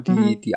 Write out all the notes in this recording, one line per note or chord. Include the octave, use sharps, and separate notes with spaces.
F#3
A3
G#3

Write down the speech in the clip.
die, die